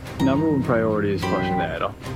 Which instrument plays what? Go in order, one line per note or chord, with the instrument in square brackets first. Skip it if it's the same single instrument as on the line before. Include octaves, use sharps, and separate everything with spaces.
[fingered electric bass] G2 E3 [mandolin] A#5
[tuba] F#2 [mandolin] G4 C5 B5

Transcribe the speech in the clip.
number one priority is flushing the idol.